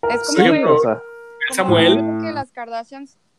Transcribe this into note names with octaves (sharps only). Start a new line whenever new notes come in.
A#4
A2